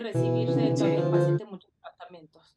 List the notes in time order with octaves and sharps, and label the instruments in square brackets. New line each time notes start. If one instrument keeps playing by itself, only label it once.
[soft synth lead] B2 [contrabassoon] E3
[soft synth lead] C3 [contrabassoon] E3
[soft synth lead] D3
C3
[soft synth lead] D3 [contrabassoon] E3
[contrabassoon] F3
F3